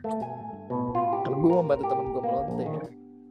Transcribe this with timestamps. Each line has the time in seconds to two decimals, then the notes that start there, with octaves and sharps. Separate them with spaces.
0.04 A3
0.22 G#5
0.70 B2
0.95 F4
1.13 G4
1.50 A#4
1.83 G4
2.24 A#3
2.48 A#1
2.66 D#3